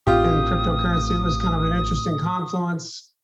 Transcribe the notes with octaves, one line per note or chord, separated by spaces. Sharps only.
A1 A2 C4 F4 G4 D#6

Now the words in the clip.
in cryptocurrency, it was kind of an interesting confluence.